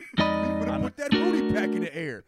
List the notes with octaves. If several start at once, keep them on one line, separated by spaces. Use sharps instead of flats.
F2 G#3 D#4 D5 D#5 B5
A3 D4 F#4 A#4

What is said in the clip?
We finna I put that Rudy pack in the air.